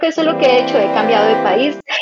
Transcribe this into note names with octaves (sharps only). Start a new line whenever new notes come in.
E3 G3 A#3 C4 G4